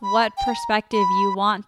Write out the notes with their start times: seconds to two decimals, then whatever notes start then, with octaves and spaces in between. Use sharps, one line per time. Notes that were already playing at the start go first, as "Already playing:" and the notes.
0.03 B5
0.37 G5
0.47 A#5
0.93 B5